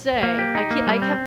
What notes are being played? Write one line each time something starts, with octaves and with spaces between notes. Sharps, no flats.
A#3
G4
D#4
A#3
G3
C4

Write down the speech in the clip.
say, I, I kept